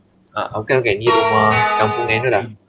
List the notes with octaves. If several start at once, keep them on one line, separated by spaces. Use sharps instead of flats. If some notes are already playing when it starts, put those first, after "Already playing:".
A3 A#4
G#3 B3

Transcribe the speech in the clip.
Ah, bukan bukan ni rumah kampungan tu lah.